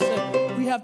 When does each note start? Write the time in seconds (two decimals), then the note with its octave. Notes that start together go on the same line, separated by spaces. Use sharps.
0.01 G3 C5
0.16 C3 D5
0.33 C3 C5
0.49 G3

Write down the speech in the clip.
said, we have